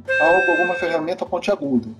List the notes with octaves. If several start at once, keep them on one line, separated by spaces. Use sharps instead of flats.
C5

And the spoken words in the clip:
algo, alguma ferramenta pontiaguda.